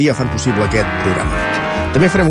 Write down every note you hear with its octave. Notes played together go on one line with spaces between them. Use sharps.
D2
D3 E3 F3
F#2 D#3 E3 F#3
G2 D#3 A3 C4 D#4 A4
F#3 G#3 A#3 D#4
E2 G4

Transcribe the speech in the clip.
dia fan possible aquest programa. També farem